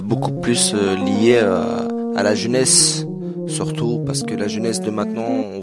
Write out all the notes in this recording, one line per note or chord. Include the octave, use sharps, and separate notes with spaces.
C3
C#3
F3
F#3
A3
F#4
C4
A#3
F#3
D#3
F3
D#3
D#3
F#3
F3
F3
D#3
D#3
D#3
D#3
C#3
A#3
A3
F#3
F#3
A3
C4